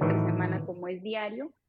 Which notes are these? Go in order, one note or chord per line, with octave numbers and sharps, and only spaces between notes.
A2 D#3 E3 F#3